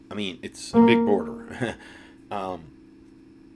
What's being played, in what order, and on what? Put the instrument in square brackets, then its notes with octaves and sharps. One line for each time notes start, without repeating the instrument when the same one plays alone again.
[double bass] A#3